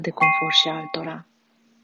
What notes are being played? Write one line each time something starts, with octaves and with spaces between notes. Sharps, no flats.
G5 C#6 C7 D#7